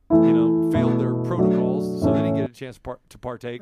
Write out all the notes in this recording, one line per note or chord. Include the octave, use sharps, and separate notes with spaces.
E3 A3 E4
B2 A3 E4
F#3 A3 D4 F#4
A2 E3 A3 C#4